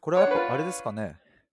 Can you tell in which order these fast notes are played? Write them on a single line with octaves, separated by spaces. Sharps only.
C#5 F#5 D4 B4 F4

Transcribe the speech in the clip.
これはやっぱあれですかね。